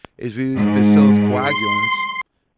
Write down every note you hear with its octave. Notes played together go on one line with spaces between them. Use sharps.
G#2
C6